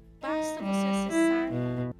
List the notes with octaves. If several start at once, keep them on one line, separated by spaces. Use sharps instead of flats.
D#4
G3
E4
B2